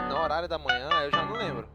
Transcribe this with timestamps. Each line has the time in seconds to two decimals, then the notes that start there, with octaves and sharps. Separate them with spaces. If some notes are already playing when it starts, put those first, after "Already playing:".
Already playing: F#3 B3 D4
0.16 D5
0.69 F#5
0.91 D5
1.13 C#3 G3 D4 D5
1.35 E5